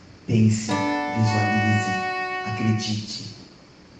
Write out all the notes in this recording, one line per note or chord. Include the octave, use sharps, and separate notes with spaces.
B3 D4 A4
F#4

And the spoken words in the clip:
Pense, visualize, acredite.